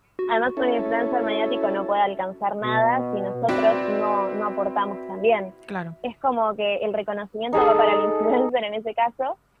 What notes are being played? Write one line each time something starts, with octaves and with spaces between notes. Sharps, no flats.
F#4
C#4 E4 A4
B2
C4 E4 F#4 B4 D5
D#4 G#4 A4